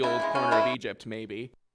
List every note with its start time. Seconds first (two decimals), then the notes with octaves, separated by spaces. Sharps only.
0.03 C#3 E4
0.20 E3 G#3
0.35 C#3 C#4
0.51 E3 G#3 E4